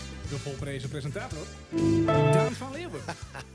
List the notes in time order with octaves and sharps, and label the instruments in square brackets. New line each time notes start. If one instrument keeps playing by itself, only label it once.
[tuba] G#1 [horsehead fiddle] E4
[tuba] D3 [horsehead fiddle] A4 [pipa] E5